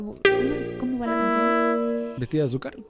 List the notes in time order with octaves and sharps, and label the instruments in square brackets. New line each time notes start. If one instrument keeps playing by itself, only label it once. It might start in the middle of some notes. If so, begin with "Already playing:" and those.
[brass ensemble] A#1 [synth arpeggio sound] G4
[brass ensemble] A#3 A#4 D5 [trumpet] E4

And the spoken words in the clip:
¿Cómo, cómo va la canción? ¿Vestida de azúcar?